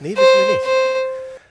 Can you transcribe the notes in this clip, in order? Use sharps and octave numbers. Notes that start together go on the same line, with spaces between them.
C5
C5